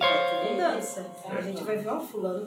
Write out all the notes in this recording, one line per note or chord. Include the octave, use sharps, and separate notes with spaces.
C5 C#5 F5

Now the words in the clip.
vai ter É, mudança. é. A gente vai ver, ó, fulano